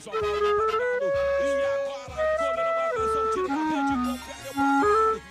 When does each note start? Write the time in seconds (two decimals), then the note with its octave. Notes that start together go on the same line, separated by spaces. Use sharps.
0.14 A4
0.21 G#4
0.40 G#4
0.59 A4
0.72 A4
0.80 B4
1.00 C#5
2.18 D#5
2.38 E5
2.57 E5
2.92 B4
2.97 A4
3.36 F#4
3.48 C#4
3.56 D#4
3.75 C#4
3.95 B3
4.55 C#4
4.83 G#4
4.94 A4